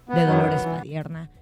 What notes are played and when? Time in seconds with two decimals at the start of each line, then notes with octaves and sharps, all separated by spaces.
0.09 B3
0.27 F#2 D#3 F#3
0.63 E3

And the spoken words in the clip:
de Dolores Padierna,